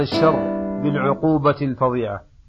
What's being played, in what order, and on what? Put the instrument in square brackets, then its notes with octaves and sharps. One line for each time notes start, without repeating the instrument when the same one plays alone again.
[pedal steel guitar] G3 D4 [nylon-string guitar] B3 E4